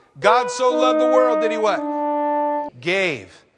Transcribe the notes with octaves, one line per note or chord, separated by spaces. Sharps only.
B4
D#4
D4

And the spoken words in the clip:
God so loved the world that he what? Gave